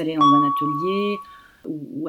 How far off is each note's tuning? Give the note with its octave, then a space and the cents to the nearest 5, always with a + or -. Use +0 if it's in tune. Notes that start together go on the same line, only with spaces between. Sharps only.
C#6 +25